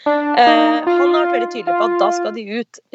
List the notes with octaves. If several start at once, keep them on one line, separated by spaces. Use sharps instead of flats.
D4
D#4
F4
F4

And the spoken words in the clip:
Uh, han har vært veldig tydelig på at da skal de ut